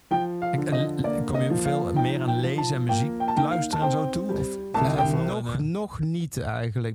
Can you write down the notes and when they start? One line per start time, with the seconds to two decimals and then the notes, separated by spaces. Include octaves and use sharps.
0.11 F3 G5
0.42 F5
0.57 D3
0.72 D#5
1.04 A#3 D5
1.34 D#5
1.50 F3
1.66 F5
1.96 D#4 G5
2.28 G5
2.43 F3
2.58 A5
2.89 A#3 G5
3.20 G5
3.28 A5
3.36 D#4 G5
3.51 F5
3.72 A5
3.82 C4 G5
4.29 G3
4.74 C2 A5
4.98 G5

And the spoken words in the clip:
En, kom je veel meer aan lezen en muziek luisteren en zo toe? Of zit je nog vooral nog, in, nog niet eigenlijk.